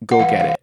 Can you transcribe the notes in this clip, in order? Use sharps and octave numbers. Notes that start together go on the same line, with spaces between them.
F#5
E3 F5
F5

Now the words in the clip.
Go get it.